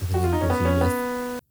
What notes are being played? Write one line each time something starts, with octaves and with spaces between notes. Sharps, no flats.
F#4
F4
D#4
C#4
B3
C#4
B3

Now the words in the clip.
i think in behemoth